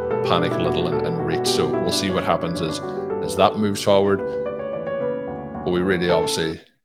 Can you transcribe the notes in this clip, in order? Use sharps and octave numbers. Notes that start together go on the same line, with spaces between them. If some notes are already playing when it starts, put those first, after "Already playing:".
Already playing: E1 E2 G4 A4 B4
E1 A4
G4
B2 D4
E4
E2 F#4
E1 A4
E1 F#4
F#4
B2 G4
G4
G2 E4
D4
G1
C#4
G1 C#4
D4
D3 C#4
D4
G2 F#4
G4
G1 A4
B4
G1 A4
D3
C#3 E4
G4
D2 B4
B4
D2 D5
C#5
E3 D5
C#5
C#3 B4
D2
D2
E3
C#3 A4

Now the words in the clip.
panic a little and, and reach. So we'll see what happens as, as that moves forward. But we really obviously